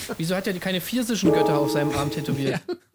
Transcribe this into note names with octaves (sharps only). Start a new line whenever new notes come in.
D#4 E4 G#4 A4 D5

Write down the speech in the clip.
Wieso hat er keine pfirsischen Götter auf seinem Arm tätowiert?